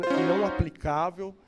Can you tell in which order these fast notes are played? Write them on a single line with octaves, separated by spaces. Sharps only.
C5 F4 C#4 D#4 F#4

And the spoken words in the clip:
não aplicável.